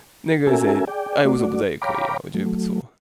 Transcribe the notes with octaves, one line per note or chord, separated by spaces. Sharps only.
C#4 F#4 A4 A#4 E5 G#5
G#4 D5 G5
A3 F#4 D5
C#5 F5 G5 A#5 B5 D6
F#3 A3